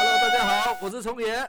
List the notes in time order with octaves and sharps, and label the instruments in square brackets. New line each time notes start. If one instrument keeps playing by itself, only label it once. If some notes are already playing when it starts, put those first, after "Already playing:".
Already playing: [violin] F#5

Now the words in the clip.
Hello，大家好，我是重爷，